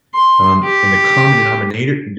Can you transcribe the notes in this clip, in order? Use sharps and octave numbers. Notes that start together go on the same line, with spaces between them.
C6
G4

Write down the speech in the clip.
Um, and the common denominator,